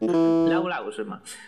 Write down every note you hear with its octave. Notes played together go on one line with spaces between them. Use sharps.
A2
F3
E3